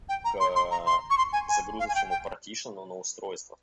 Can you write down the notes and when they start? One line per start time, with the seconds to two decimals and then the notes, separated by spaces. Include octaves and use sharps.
0.09 G5
0.25 A#5
0.40 C6
0.56 C6
0.71 A#5
0.87 C6
1.10 C#6
1.18 C6
1.33 G#5
1.49 G#5
1.80 F5
1.89 G#5
1.95 G5
2.10 G5